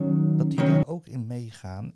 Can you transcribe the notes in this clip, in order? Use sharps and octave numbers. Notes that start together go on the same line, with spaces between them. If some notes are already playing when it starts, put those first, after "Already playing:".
Already playing: D#3 F#3 C#4
D#3 F#3 C#4